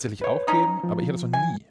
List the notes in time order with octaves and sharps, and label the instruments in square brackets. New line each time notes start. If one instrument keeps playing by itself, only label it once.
[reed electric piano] B4 C#5
[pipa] C#4 D#4 D#5
[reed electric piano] F3
[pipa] G#5